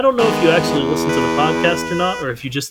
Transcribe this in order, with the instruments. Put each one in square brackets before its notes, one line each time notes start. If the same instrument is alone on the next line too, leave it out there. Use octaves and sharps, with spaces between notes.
[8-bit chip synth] D#3 G#3 B3
[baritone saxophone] E2
[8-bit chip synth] B4